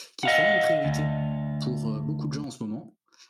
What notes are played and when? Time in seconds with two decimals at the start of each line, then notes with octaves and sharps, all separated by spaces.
0.23 D#5 F5 F#5
0.85 D2